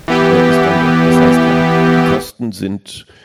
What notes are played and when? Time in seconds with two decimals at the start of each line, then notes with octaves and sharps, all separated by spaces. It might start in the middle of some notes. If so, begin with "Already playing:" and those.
0.08 E3 B3 G4